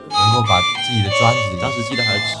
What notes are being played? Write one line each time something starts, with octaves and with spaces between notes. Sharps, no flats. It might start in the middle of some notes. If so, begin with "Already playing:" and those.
G#5 D#6
D6 C7
G5
C#5 D5
C#5
A6 C7